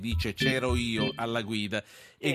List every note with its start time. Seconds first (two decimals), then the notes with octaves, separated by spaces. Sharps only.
0.12 E2
0.40 D3 A3 C4 G4
0.69 E2
0.97 D3 A3 C4 G4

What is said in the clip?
dice c'ero io alla guida e